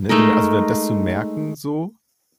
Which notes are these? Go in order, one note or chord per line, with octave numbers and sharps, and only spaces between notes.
G#3 A3 D#4 A#4